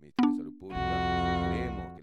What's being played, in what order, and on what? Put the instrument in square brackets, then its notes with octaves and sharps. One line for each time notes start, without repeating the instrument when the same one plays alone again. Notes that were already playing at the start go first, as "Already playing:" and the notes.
[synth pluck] B3 D4
[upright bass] G1 C2 [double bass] F2 [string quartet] F#4